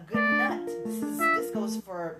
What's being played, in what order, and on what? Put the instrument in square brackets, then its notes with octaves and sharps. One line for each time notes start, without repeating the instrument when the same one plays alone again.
[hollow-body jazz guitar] A3 [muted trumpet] D5
[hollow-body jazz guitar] D4
F4
A#4
A3
D4
[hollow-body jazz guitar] F4 [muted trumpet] E5
[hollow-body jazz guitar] A#4
A3